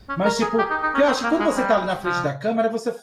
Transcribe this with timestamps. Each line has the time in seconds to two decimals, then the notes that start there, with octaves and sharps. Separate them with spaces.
0.09 C#4
0.25 A#4
0.42 G#4
0.58 G4
0.70 D#4
0.83 D#4
0.95 C#4
1.07 C4
1.24 A#3
1.40 G#3
1.56 G3
2.05 F3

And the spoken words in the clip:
Mas, tipo, porque eu acho que quando você está ali na frente da câmera, você,